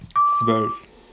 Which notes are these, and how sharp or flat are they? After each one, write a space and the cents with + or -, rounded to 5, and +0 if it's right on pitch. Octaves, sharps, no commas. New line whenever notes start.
D6 -10